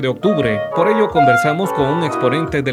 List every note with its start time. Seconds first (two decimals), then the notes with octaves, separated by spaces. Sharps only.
0.23 A#3 C#5 D#5
0.72 G#4 A#4 B4 C#5 B5
1.16 F5
1.64 C#4 G4 A4 B4
2.08 A#3 E4 F#4 D#5 D#6